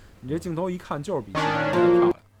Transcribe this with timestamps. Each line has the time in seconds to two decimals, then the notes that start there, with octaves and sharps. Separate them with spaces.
1.35 D#3 C#4 D4
1.73 F3 F#3 A#3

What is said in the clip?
你这镜头一看就是比其他联赛漂亮，